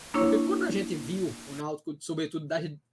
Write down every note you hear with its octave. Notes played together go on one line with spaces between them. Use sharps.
A#3 D4 E4 C#5 C#6